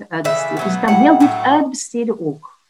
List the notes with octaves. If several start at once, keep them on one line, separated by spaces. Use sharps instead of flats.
C#3 E3 A3 E5
B2 F#3 B3
A2 G3 F#5
A2 F#3 A3